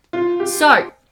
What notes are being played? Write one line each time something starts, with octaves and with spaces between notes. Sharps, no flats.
F4
G4